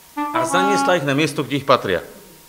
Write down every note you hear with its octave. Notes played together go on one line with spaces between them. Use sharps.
D4
E4
C#4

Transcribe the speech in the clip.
a zaniesla ich na miesto, kde ich patria.